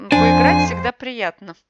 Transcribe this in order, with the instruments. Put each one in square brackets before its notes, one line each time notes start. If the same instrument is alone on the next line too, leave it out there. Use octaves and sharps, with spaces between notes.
[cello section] F2 C5 [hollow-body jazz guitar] D4 [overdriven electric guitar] G#5